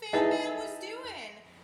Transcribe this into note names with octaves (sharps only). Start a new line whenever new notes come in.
D#4 E4 G#4 B4 A5